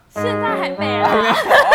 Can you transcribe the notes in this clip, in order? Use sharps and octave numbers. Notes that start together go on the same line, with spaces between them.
G#2 G#3
F#3 C#4
G#2 G#3